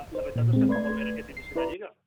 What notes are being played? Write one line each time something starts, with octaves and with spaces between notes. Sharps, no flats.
C5
A#2
G#3 C4
A3 B4 D5 C6 G#6
C7
E4 B4 D5 A#5